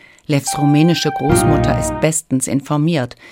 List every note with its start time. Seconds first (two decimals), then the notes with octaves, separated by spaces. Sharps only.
0.47 G5
1.29 B1 G2 A#2 D#4 F4 G4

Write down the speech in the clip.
Levs rumänische Großmutter ist bestens informiert.